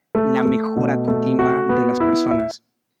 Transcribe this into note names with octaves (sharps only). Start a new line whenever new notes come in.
A3
A3
B2
A3
F#4
B3
E4
E5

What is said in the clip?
la mejora continua de las personas.